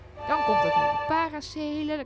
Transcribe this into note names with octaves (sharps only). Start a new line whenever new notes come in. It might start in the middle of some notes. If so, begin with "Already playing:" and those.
D5 A5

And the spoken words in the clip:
Dan komt dat hele paracelen.